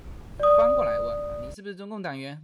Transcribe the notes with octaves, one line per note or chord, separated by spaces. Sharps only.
D5 D#6